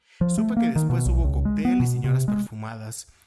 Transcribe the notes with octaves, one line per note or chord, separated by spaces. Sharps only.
F3
A3
A#3
D#3
B2
B1
C#2
G#3
B3
B2
C3
G#3